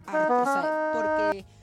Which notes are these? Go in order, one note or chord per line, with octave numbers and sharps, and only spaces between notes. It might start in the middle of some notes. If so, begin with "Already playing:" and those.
D#4
B3
C#4
D#4